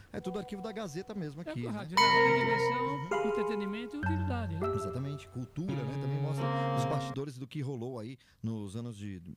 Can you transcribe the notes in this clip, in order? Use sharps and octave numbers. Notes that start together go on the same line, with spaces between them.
C3 A#4 B5 C#7
G4 G#4 F5 B5 C6 F6
F#2 A5 G6
G4 E5 E6
C#3
A#3 C4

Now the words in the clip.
É tudo arquivo da Gazeta mesmo É aqui. a né? rádio, né? Rádio é Muito- diversão, entretenimento e utilidade, né? Exatamente, cultura, né? Também mostra os bastidores do que rolou aí nos anos de